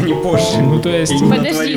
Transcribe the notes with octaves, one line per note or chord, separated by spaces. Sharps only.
F#4 G4 A#4 B4 D#5 G#5
F2 E3 D4 A4 C5 E5
A#2 D#3 A3 F4 E5
C#3 C5
D3 F3 D#4 A5
C#3 E3 G#3 A#3 C4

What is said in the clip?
не позже. Ну, то есть... Подожди,